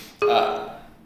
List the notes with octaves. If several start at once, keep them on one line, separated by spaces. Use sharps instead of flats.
G#4